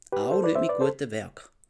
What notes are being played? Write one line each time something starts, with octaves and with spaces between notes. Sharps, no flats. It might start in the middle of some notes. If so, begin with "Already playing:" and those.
G4 B4
A4 C5
B4 D5
C5 E5
B4 D5
A4 C5